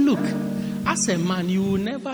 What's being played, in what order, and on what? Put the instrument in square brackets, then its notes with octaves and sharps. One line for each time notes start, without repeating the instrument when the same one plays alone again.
[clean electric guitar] D3 G3 A#3 D4 D#4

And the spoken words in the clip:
look, as a man, you will never